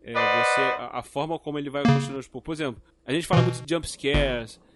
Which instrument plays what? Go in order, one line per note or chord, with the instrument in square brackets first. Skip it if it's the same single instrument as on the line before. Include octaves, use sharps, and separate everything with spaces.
[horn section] B4 C5 D5 D#5 F#5
[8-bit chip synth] C#3 A#3
B2 E3
G1